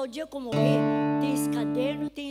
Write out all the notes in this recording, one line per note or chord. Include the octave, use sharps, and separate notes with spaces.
D3 A3